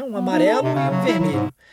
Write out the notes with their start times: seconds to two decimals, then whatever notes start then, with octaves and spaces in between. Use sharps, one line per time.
0.16 B3
0.32 D#4
0.46 A4
0.62 C3
0.76 C#3
0.90 F#3
1.08 E4
1.20 F#3
1.32 G#2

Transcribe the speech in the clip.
Um amarelo e um vermelho.